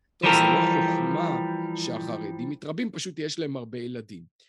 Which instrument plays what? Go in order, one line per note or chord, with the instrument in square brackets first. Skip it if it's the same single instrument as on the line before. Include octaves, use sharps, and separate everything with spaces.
[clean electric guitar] E3 F3 G3 G4 A4 A#4